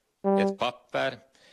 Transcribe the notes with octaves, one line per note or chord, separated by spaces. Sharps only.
G3